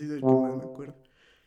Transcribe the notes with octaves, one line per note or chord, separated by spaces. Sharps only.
C3